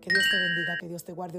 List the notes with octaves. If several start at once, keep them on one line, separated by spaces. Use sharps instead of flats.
A#6
G6
F#7
F7
G#6